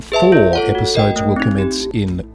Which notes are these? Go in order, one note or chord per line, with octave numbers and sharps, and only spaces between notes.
G#4 B4 E5 A5
F4
A4 C#5 F#5
F#4
A#4 D#5 G5
A3
C4 D#4
G4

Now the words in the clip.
four episodes will commence in